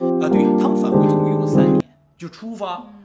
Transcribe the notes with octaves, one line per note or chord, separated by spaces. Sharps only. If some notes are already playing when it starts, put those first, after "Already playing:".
Already playing: F3 C4 G4 C5
G3 A#3 D4 F4
D#3 G#3 D4 G4 C5
D#3 G3 C4 F4 G#4